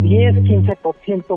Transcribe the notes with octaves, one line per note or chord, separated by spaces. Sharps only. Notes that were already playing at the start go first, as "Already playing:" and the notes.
Already playing: G2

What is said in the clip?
10, 15%